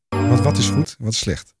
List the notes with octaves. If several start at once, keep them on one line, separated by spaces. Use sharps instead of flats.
G2 A#3 D#7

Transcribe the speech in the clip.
Want wat is goed en wat is slecht?